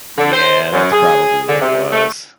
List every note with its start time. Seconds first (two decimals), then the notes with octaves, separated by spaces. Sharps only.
0.17 D3
0.32 C5
0.72 F#2
0.92 G#4
1.48 D3
1.60 C3
1.91 A3